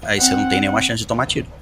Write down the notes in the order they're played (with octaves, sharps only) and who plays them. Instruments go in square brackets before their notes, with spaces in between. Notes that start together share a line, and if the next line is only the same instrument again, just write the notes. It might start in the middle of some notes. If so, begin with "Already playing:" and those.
[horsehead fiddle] C4 F#5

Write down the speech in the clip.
aí você não tem nenhuma chance de tomar tiro.